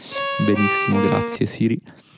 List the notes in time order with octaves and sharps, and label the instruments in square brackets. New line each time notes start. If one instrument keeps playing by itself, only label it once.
[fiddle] C#5
G4
A#3